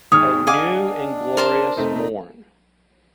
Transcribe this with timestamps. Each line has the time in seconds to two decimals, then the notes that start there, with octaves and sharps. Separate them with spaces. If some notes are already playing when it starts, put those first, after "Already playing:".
0.12 D#2 G#2 G#3 C#5 D#6 F6
0.47 D4 G#4 D#5 F5 F#5 G#5 D6
1.37 A#4 C5 A5
1.77 F1 A3 C4 D#4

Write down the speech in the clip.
a new and glorious morn.